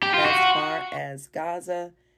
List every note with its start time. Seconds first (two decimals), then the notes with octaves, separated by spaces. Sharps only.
0.03 G4
0.14 F4
0.26 F#4